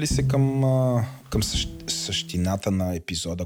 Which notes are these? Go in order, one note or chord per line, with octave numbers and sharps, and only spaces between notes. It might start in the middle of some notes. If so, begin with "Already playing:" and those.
C3
A#3
E3